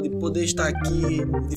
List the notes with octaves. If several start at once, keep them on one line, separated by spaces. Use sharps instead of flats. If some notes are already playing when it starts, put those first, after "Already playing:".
Already playing: G3
G2
F3
D#2 D#5 G5
G5
D#3 D5 F5
C3 A#4 D5
A4 C5
D2
G4 A#4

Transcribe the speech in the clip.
de poder estar aqui, de